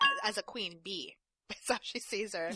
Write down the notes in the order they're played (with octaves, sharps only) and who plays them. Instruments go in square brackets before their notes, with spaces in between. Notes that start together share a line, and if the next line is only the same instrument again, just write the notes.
[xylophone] C#6 G#6 F7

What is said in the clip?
as a queen bee. That's how she sees her.